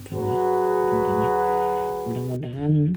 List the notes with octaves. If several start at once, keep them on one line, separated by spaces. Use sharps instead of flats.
F#3 F#4 G#4 B4